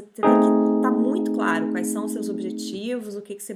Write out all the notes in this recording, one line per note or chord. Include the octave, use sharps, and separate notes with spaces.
A3 C4 D#4 G#4